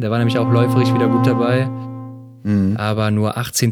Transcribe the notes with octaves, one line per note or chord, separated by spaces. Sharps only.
A#2 C4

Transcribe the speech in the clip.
Der war nämlich auch läuferig wieder gut dabei. Mhm. Aber nur 18.